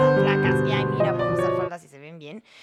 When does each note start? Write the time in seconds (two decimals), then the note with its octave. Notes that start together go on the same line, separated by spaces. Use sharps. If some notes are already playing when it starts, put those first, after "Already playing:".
Already playing: D3 B3 C5
0.16 G3
0.44 B2
0.73 B2
1.00 F3 D#5
1.19 D5
1.29 F3
1.39 C#5